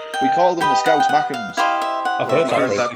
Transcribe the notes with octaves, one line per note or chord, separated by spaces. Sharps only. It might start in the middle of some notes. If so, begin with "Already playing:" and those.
Already playing: A#4 D#5
G5
G4 B4 D#5 G5
F#5
G5
F#5
F5
E4 G4 C5 D#5 F5
E5
F#5
E5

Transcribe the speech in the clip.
We call them the Scouse Mackhams I've heard We've heard that.